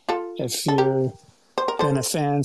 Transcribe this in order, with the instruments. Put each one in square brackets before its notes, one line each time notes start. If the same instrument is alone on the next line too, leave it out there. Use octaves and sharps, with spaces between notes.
[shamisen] F4 A4
A4
G4 A#4
C5
A#4
A4 C5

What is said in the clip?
If you've been a fan